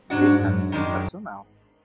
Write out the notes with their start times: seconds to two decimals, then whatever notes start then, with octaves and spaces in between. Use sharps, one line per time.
0.10 G#2 F#3 D4 F#4
0.42 F#2
0.72 F#2 D#3 G#3 D4